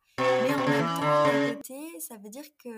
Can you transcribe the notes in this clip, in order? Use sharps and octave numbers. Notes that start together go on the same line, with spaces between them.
B2
C#3
B2
C#3
E3
D3
C#3